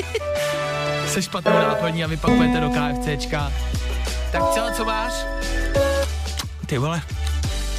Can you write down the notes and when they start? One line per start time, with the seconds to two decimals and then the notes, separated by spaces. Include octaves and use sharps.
0.20 D5
1.46 G#3 A3 G4 C5 D5 D#5
2.27 B3
4.35 C#4 E4
4.68 A6
5.75 C#4 C#5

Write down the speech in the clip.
Se špatnou náplní a vy pak pojete do KFCčka. Tak co, co máš? Ty vole.